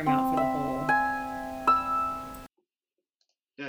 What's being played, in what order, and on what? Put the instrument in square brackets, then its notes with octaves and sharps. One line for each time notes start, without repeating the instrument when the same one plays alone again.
[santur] C4
E5
G#5
E6